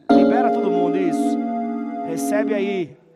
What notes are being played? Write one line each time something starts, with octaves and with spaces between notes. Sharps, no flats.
A#3 C#4 D4 G#4 F5